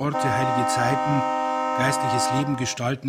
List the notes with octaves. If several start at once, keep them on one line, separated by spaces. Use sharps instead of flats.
C4 D#4